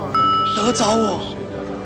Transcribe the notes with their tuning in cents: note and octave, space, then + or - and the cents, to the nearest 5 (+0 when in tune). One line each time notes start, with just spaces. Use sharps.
E6 -10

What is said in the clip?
得着我，